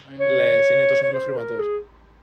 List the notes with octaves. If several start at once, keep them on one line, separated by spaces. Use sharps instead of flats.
C#5
C#5
C5
A#4
G#4